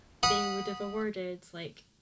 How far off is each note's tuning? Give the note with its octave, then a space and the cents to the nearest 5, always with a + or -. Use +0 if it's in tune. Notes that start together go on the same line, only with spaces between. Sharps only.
F#5 -20 B5 -15 D#6 +0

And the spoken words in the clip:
they would have awarded, like